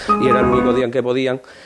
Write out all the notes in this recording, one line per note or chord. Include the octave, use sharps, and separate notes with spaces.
G#3 D#6
G#3
D#6
C#2
C#6
B3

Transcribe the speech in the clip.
y era el único día en que podían.